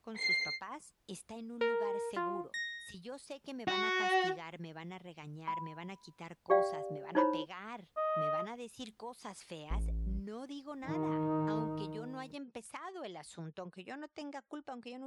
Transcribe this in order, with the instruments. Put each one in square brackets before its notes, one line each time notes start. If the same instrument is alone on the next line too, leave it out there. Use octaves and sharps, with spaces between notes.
[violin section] C7
[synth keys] A#4
F4
A#6
[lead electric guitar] F#4
[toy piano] B5
G4 D5 F5 G5
D#4 E4 C5 C#5 B5
[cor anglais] D#5
[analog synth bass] A1
[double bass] D#3 D#4